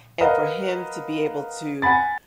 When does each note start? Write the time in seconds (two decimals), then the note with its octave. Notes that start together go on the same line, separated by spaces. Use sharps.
0.21 A#4 B4 D#5 F5 F#5
1.82 F#5 G#5 B5 A6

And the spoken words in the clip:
and for him to be able to